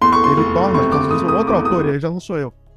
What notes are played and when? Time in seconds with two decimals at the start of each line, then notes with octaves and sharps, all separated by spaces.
0.01 E2 C6
0.13 C#6
0.24 C6
0.37 F1
0.74 C3 C#6
0.92 D6
1.11 F1 D#6
1.28 D#6
1.47 E2 D6
1.65 D#6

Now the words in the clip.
Ele torna, como diz um outro autor, e aí já não sou eu,